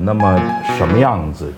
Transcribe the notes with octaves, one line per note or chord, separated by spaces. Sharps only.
G#5
A#2
G#5
B2
E3